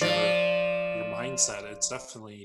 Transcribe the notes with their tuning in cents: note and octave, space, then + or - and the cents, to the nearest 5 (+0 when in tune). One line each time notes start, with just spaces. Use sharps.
F3 +0 D5 +0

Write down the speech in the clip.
your your mindset. It's definitely